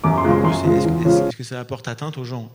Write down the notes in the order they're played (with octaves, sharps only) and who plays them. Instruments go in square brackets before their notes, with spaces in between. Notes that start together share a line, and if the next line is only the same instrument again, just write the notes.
[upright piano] F#2 D6
C6
C#3 F3 G#3
C6
F#2 C6
C#3 F3 G#3
E2
C#3 F3 G#3 C#4